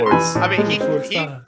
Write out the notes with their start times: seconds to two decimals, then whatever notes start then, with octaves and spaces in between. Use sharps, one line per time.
0.06 C6
0.11 E3 G#5 B5
0.35 A2
0.58 G#3
0.81 C4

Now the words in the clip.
swords. I mean, he, Four swords he,